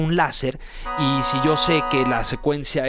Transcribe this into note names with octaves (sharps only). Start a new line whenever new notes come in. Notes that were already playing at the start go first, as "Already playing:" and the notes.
B3 C#5 A#5 B5 D#6 F#6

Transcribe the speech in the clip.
un láser y si yo sé que la secuencia